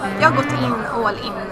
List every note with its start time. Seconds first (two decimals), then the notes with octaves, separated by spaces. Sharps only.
0.04 G3
0.20 B2
0.34 D4
0.49 B2